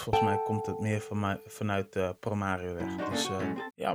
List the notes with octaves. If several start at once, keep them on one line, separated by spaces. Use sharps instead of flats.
A4 F#5 G5 A5
F#2 E4
D4 D#4 F#4 A#4 C5
C#3 A#3 D4 G4 A4
F#4
F#2 A2 F#3 G#3 A3 C#4
C4 G#4 A4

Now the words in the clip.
volgens mij komt het meer van mij, vanuit uh, Promario weg. Dus uh, ja